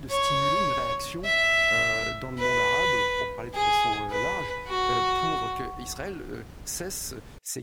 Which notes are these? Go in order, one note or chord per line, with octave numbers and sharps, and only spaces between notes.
C#5
E5
B4
G#4
B4
F#4